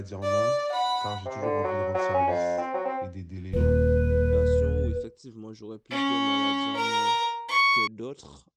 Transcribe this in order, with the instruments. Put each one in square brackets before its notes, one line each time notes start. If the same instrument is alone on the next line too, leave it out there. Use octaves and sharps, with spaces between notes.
[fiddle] D5
F#5 B5
[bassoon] C3
D3
F#3
F#3
C#4
F2
C4
F#3
C4
[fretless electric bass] D#1 A#2 [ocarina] B4
[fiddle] C#4
A#4
C#6